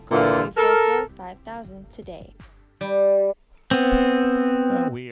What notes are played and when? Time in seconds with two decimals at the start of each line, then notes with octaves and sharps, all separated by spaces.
0.11 A#2 D3 E3 F4
0.57 A4 A#4
2.81 G3
3.71 B3 C4